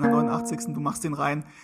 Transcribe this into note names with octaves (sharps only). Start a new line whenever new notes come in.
A#3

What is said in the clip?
der 89. du machst den rein,